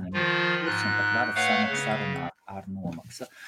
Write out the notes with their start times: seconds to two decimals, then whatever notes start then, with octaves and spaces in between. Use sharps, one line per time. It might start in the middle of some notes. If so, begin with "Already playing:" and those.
0.13 D#3 F3 F4
0.66 G#2 F#6
1.35 A3 B4 C#5 F5 F#5
1.70 C#3